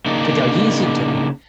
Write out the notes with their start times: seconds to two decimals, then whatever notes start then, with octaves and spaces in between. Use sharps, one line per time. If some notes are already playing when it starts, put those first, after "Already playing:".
0.06 C#3 A#3 D4 D#4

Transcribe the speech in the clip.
这叫因信称义。